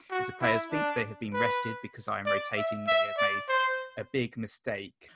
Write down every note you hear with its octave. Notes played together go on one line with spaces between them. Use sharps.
F#4
E4
D4
B4
D5
E5
E5
D5
C5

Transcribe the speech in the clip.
If the players think they have been rested because I am rotating, they have made a big mistake.